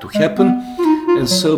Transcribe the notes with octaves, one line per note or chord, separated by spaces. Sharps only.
G#3
B3
F4
D#4
F4
F#3